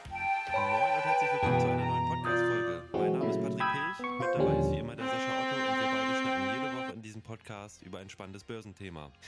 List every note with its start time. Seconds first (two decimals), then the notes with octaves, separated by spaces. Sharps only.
0.11 G5 A5
0.54 B4 C#5 B5 C6
1.43 F#2 B2 E3 G#4
1.80 A#5
2.25 F4 D5 D#6 G6
2.94 E3 F#3 G#3 C4 F#4
3.21 A#2 C#3 F#3 A3 E4
3.60 G5 B5 D#6 E6 G#6
3.99 B3 C#6
4.20 F4 C5
4.37 D#2 A#2 D3 F3 G3 C#4
5.00 C4 G5